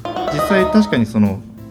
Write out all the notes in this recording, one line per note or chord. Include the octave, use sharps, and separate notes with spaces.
F4
F#4
E5
D#5
D#4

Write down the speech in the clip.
実際確かにその